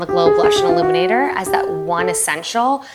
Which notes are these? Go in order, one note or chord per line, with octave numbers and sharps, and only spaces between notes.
G4
G#4
G#4
G4
F4
F#4
G4
A4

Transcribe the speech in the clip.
the Glow Blush and Illuminator as that one essential